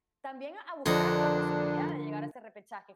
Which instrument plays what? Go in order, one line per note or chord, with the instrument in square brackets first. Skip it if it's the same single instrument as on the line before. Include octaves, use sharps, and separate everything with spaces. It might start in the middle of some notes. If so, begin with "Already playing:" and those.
[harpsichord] F2 D#5 [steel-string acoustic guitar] D3 F3 A#4 [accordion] D4